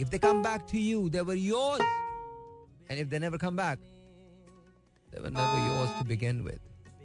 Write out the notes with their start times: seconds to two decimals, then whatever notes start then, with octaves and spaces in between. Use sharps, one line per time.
0.23 G#4
1.80 A#4
5.35 G#3 A3 G#4 A5 D#6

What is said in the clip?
If they come back to you, they were yours. And if they never come back, they were never yours to begin with.